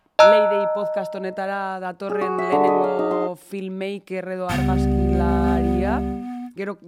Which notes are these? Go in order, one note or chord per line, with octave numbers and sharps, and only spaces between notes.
D#5 A5 A#5 E6 F#6
G#4
F#4
E5
D3
D#5
F5
D#4
C6
C#2 G3 B3